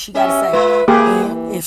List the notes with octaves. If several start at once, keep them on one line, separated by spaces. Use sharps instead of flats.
B2 C#4 G4 E5
G#3 F4 B4
G#3 A#3 G4 G#4 B4
E3